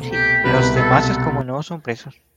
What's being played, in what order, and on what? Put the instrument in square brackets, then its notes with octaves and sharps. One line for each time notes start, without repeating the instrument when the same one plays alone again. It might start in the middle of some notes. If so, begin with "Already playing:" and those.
Already playing: [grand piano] C2 B2 A3 C4
[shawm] G4
[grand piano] C2 B2 G3 [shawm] B4
[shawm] A4